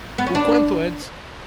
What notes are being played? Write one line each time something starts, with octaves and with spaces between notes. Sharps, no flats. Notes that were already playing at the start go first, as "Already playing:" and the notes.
B3
C#4
D4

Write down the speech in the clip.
o quanto antes